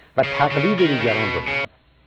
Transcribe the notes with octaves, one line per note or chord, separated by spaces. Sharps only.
C#3
C#3
D#3
C#3
B2
C#3